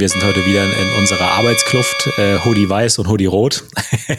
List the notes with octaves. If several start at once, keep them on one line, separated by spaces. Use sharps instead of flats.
C#5 D6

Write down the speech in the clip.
Wir sind heute wieder in, in unserer Arbeitskluft, äh, Hoodie weiß und Hoodie rot.